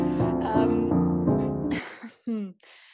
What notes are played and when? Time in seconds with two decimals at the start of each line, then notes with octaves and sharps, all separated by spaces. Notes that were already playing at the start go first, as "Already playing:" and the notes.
Already playing: D2 D3 F3 C4
0.19 D2 D3 F3 C4
0.55 F2 D3 F3 A#3 F4
0.91 F2 D3 F3 A#3 F4
1.27 D2 D3 G#3 C4
1.64 D3